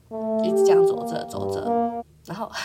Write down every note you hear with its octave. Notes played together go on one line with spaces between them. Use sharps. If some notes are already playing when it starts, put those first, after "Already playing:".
A3
G4
A#3
G2
A#3